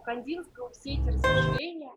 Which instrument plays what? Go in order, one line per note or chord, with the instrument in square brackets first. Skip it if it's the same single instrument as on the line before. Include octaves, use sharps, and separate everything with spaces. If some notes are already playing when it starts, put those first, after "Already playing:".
[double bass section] C2 G#2
[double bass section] G#1 D#2 C3 [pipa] C5